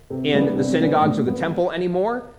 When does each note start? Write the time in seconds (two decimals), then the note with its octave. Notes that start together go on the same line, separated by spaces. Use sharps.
0.10 C3
0.33 E3 G3 B3 D4
0.56 C3
0.80 E3 G3 B3 D4
1.01 A2
1.25 G3 B3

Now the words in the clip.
in the synagogues or the temple anymore